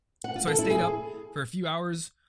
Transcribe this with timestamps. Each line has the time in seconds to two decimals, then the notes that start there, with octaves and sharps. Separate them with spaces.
0.24 F#5
0.36 F4
0.47 A4
0.59 E4
0.70 G#4